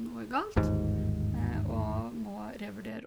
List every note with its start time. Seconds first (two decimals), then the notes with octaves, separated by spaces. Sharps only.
0.56 G1 D#2 G#2